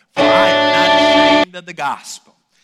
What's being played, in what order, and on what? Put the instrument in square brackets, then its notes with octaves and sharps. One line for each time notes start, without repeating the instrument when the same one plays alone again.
[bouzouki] A2 F#3 A3 [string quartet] D4